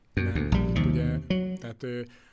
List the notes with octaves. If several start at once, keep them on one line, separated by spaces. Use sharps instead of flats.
F#2
D2
A#1 G3
D#2 C3
F#3